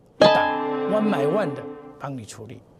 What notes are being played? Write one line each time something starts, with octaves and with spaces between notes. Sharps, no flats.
D3 C4 D#5 G#5 A5 B5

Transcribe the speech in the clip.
一档万买万的帮你处理。